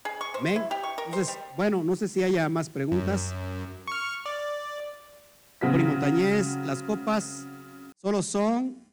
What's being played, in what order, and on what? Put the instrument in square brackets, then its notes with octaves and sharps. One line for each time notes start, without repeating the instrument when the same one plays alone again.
[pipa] G#4
C#6
C5
E4
G4
C#6
A#4
C5
G3
[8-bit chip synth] F#2
C#6 F6
D5
[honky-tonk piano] C#3 F#3 C4 F#4 B6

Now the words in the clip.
Amén. Entonces, bueno, no sé si haya más preguntas. Cori Montañez, las copas solo son